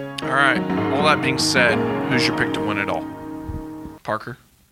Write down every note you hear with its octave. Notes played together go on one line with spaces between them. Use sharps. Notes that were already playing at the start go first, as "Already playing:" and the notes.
Already playing: C#3 C#4
D#3 D#4
F#3
D#3
F#2 F#3
G#2 G#3
F#2 F#3
D#2 D#3
D#2 D#3
F#2 F#3
G#3
A#2 A#3
C#3 C#4
D#3 D#4
D#3 D#4
D#3 D#4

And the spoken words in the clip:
All right. All that being said, who's your pick to win it all? Parker,